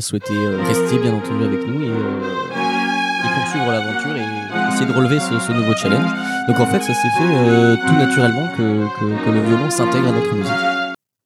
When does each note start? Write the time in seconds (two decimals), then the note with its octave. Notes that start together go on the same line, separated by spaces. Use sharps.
0.22 C5
0.55 F3 C4 A#4
0.88 G#4
1.21 F3 C4 A#4
1.87 D#3 F#3 C4
2.20 C5
2.53 F#3 A#3 C#4 G#5
3.19 F3 C4
3.52 F#5
3.84 F#3 A#3 C#4
4.18 G#5
4.50 F3 G#3 C4 F#5
4.83 F5
5.16 F#3 C4
5.49 D#5
5.82 F3 G#3 C4 F5
6.16 F#5
6.48 D#3 G#3 C4 F#5
6.81 G#5
7.14 F#3 C4
7.47 F#5
7.80 F#3 C4
8.46 F#3 C#4
8.79 C5
9.11 F#3 A#3 C#4 D#4
9.44 F4
9.77 F3 A#3 C#4 F4
10.10 G#4
10.43 F#3 C#4 F5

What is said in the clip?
souhaité rester bien entendu avec nous et, poursuivre l'aventure et essayer de relever ce, nouveau challenge. Donc en fait, ça s'est fait tout naturellement que, que le violon s'intègre à notre musique.